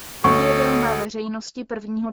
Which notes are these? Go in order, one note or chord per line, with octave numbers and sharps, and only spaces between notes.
D2 A4 C#5 D#5 C#6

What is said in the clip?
objevil na veřejnosti 1.